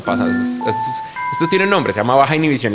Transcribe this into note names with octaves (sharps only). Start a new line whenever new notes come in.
B3 F4 F6
A6
A5
B5 G6 C7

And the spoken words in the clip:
pasa. Esto, esto, esto, tiene un nombre. Se llama baja inhibición